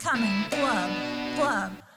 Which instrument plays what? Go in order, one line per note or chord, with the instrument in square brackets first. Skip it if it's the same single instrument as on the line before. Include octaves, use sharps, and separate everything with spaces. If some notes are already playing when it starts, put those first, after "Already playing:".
[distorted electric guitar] D2 E4
[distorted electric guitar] B2 [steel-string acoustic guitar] D4